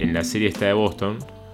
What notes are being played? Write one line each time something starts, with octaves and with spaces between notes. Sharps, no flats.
B3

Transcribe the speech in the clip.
en la serie esta de Boston,